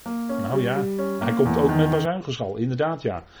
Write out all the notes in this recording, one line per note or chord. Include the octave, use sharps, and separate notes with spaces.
A#3
C#4
G3
G3
C#4
A#3
E2
D#3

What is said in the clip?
Nou ja, hij komt ook met bazuingeschal, inderdaad ja.